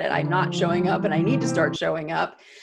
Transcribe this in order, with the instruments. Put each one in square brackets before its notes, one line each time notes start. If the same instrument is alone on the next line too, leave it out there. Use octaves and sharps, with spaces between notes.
[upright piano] D3
D4
F3
F3
G3
E3
G3
E3
C3
C4
E3